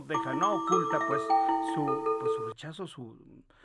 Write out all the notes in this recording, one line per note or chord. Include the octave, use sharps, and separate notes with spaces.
E4 D6
E4
D6
E4
E6
A4 D6
E4
E5
A4
E4 G5
E4
E4
A4
A4
A4